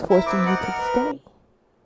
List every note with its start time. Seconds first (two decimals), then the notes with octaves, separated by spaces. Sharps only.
0.10 E4 A#4
0.26 B3 C4 D6
0.46 A#4 D#5 F#5
0.60 A#4
0.77 B4